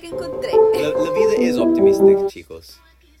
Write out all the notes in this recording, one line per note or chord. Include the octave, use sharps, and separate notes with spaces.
C5
C5
A4
C5
C5
A4
B3
E4
G3
G3